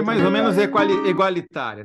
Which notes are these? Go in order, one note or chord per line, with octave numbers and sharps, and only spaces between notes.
C#4
D#4
G4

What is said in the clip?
mais ou menos igualitária,